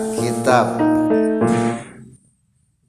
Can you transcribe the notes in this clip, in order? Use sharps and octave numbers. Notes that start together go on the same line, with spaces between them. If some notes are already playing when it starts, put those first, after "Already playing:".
Already playing: A3
A#2
A#2
D#4
A3
A#2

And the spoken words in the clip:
kitab.